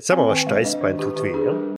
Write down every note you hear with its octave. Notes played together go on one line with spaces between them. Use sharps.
C4 G#5
D#3 G5
G#3 F5
D4 D#5
D#3 C5
D#3 G4
D#3 G4
D4 G#4
G3 A#4